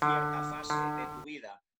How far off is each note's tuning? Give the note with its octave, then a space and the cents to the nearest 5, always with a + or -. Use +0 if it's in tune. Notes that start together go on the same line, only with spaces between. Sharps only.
D3 +20
D3 +35